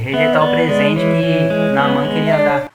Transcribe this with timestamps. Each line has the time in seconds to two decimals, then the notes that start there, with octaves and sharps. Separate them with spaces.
0.14 B3 E5
0.34 C#5
0.41 B3 D5
0.68 G#3 D5
0.96 E3 C#5
1.23 E3
1.50 G#3
1.78 B3
2.05 G#3
2.26 E5
2.33 D4 D5
2.48 C#5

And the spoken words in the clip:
Rejeitar o presente que Naamã queria dar.